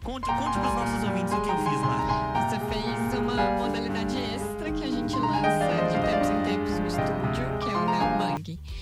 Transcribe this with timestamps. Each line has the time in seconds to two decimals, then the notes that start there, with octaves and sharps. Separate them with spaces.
0.23 C6
0.28 A#2 G5 A#5
0.46 G#5 C6
0.55 G3
0.63 G#5 C6
0.81 A#2
1.06 G3
1.31 G#3 G#5 C6
1.49 G5 A#5
1.57 D#3
1.66 G#5 C6
1.83 C3 G#5 C6
1.99 A#5
2.09 C3 G#5 C6
2.35 A#2 G5 A#5
2.61 G#3
2.86 A#2
3.12 G#3
3.38 G3 F5 G#5
3.63 D3
3.89 G2
4.14 G2
4.40 G#3
4.67 D#3
4.92 G2
5.13 G2 C6
5.23 A#5
5.33 G#5
5.43 G#3 D#5 G5
5.61 D5 F5
5.69 F3
5.77 C5 D#5
5.95 G2 F5
6.04 D#5
6.12 D5 F5
6.21 G2
6.46 G#3
6.72 F3
6.94 F5
6.97 C3 D#5 G5
7.24 C3
7.49 G#3
7.62 D6
7.75 F3 C6
7.88 A#5
8.00 G2 F5 G#5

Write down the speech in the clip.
Conte, conte pros nossos ouvintes o que eu fiz lá. Você fez uma modalidade extra que a gente lança Hum. de tempos em tempos no estúdio, que é o Neo Bang.